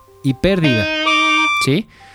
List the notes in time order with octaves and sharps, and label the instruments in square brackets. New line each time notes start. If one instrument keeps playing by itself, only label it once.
[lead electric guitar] D#4
[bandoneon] D6